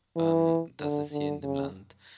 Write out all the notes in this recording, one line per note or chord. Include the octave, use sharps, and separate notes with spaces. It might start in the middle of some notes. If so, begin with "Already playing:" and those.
E3
D3
D3
C#3